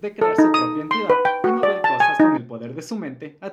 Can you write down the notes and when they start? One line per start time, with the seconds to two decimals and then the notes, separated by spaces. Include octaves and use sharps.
0.21 A4
0.38 D#4
0.54 D#6
0.91 C6
1.10 B4
1.25 G5
1.44 F#4
1.63 D5
1.84 A5
2.00 G#5
2.20 D#4